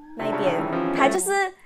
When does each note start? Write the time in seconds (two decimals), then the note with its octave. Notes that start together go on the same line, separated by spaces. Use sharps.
0.19 C3 D4
0.33 C#3
0.47 D#3
0.59 E3
0.72 F3 C#4
0.98 A3